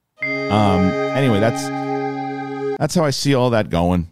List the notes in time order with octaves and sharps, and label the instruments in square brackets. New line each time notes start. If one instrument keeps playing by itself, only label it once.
[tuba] C#3 [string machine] G#4 G5 [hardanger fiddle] D#5 [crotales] C7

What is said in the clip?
um, anyway, that's that's how I see all that going.